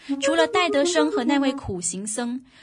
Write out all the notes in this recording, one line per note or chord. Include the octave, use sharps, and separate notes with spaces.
C#4
C#5
A#4
G#4
G#4
F4
A#4
G#4
D#4
C#4